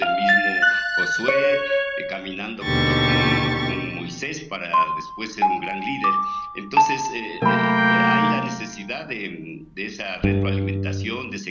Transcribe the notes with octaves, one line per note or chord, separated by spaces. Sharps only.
F5
A6
F#6
C#5
D#2 B2 D3 G4 C#6 A6
C6
G#5
D6
A5
C3 F#3 A3 A#3 A#4 G5 B5
G2